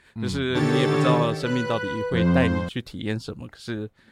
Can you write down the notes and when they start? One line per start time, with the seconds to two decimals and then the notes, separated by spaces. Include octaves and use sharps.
0.54 D3 D#3 G4 A4 C#5 A6
1.45 B4 F#6
2.12 F2 C5